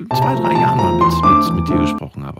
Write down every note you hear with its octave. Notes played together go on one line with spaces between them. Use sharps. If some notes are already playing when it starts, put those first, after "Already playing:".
C3 A5
A#5
F3 A3
A#5
C3 A5
F3 A3 A#5
E2 C6
D3 A3 C4 D6
E2
D3 A3 C4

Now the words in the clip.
zwei, drei Jahren mal mit, mit, mit dir gesprochen habe.